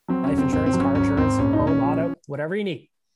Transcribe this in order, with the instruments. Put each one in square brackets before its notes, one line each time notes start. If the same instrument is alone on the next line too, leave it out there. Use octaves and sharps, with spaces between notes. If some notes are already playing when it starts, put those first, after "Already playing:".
[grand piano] F#3 C4
C#4
F1
C4
G#1 C4
C4
F#3
C#4
G#1 C#4
G#1 C4
A#1 C#4
D#4
A#1
C#4
F3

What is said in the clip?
life insurance, car insurance, home, auto, whatever you need.